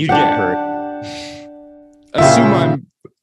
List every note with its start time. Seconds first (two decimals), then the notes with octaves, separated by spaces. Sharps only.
0.09 D4 G4 F#5
2.18 A#2 C#3 F4 G4 E5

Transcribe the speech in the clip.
You'd would I get have? hurt. Assume I'm